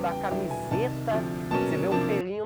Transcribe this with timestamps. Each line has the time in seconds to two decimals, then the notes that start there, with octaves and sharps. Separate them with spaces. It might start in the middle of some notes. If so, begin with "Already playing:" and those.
Already playing: E2 C#3 E3 G3 B3
0.11 G5
0.31 D2 D3 F#3 B3 E4 G5
0.51 G#5
0.71 C2 C3 D#3 A5
1.11 D2 C3 F3
1.51 B2 F#3 A#3 C#4 A5
1.91 C3 F3 A#3 D4 A5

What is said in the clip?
da camiseta. Você vê o pelinho